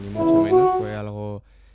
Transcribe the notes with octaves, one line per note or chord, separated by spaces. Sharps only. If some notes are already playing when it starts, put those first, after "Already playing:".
E2 C#3 E3 E4
F#4